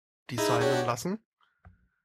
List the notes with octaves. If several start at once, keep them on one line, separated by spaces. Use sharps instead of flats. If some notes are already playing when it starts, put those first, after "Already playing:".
D#4 E4 G#4 D#5
D4 F#4 G4 C#5
F#5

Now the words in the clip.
designen lassen.